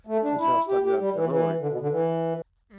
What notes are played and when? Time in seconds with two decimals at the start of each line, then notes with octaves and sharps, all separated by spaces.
0.07 A3
0.23 D4
0.38 E4
0.68 G4
0.84 G4
0.99 G3
1.15 E3
1.29 E3
1.60 D3
1.71 B2
1.80 D3
1.91 E3